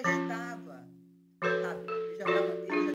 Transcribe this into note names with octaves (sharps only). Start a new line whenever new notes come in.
F3 C#4 F4
F3 F#4 A4 B4 C#5
A4
F3 F4 F#4 A4 D5
D4 F4 G#4